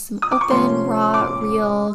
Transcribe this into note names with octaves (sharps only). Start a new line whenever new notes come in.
D#6
D6
C#6
C3 F3 A3 C#4 C6
D6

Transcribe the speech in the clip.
some open, raw, real